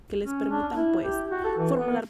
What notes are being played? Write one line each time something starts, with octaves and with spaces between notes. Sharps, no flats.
C#4
D4
E4
G4
F#4
A4
E3
B3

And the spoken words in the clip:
que les permitan, pues, formular